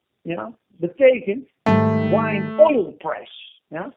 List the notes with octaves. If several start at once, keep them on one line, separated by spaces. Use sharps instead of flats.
G#2 D#3 G3 A3